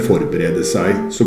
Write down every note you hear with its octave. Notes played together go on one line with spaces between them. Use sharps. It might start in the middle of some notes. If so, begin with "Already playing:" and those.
Already playing: A4
F4
A#4
F4 G4
F4
A3